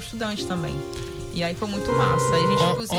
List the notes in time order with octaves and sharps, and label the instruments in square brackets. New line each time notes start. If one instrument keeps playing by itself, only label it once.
[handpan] C#4 F4 G4
C#4 G#4 C5
[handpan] C3 A#3 D4 [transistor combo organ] A#4 B4 C6
[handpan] D3 G#3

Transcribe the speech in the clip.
o estudante também. E aí foi muito massa. E a gente, inclusive,